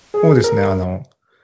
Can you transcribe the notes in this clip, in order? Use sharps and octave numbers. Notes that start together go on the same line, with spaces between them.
G#4
A#4